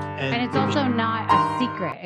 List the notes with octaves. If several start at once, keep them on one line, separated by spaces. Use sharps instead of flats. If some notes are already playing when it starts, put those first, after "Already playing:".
Already playing: G2 D3
G#2 D#3
G2 D#3 A#5 C6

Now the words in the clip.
and, and, it's also not a secret.